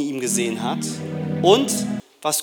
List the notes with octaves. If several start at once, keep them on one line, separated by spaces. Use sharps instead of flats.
D#3 G3 A#3
F#2 D#3 G3 B3
B2 G#3 B3 E4